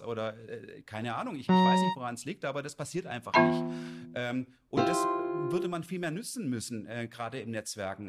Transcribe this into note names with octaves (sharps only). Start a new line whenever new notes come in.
F#3 A#5
E3 B3 F4 E5 A5 B5
E4 F4 G4 C5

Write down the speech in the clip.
oder äh, keine Ahnung. Ich, ich weiß nicht, woran es liegt, aber das passiert einfach nicht. Ähm, und das würde man viel mehr nützen müssen, äh, gerade im Netzwerken.